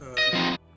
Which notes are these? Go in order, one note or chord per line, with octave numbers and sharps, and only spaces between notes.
D#5
F3 C4 D#4